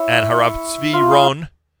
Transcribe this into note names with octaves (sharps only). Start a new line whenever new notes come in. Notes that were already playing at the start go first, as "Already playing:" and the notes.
Already playing: E4 C#5 E5
F4
G#4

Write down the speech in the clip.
And Harav Tzvi Ron